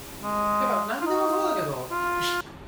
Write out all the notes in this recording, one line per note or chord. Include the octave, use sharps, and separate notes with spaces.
G#3
F4
D#4
F4